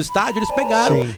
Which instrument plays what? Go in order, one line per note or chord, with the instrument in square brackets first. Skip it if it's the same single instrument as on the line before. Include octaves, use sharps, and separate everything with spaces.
[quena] B5
A#5
A5
[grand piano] C5 D5 [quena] G#5
[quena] A5
[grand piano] B4 C#5 [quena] A#5
[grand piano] A#4 C5 [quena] B5